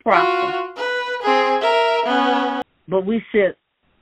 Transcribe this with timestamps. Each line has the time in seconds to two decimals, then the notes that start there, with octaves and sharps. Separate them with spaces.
0.11 F4 F#4
0.77 B4
1.22 C4 G#4
1.61 A#4 E5
2.06 B3 C#4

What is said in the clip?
prosper but we should